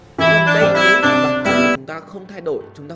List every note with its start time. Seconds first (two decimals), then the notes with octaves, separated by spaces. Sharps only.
0.19 E3 E4
0.47 D4
0.61 G3 C4
0.75 E4
1.03 C3 D4
1.45 G3 B3 E4